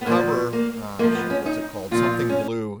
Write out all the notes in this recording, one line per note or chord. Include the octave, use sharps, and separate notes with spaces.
B3
A#2 F3 A#3
A#3
G#2 F3 A#3
B3
C#4
D#4
A#2 F3 F4
C#4